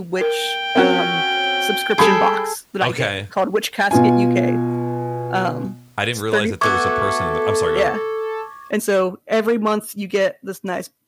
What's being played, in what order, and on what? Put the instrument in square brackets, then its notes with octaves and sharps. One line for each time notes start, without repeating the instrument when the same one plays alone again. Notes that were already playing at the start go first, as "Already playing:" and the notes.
[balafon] A#4 [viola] G5
[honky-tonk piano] C4 C#4 F#4 [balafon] A#4
[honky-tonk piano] G3 B5 D7 [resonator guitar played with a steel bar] G#4 A4
[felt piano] B2 F4 G#5
[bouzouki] A3 B3 F#4 [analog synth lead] A4 [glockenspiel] C#6 D6 G#6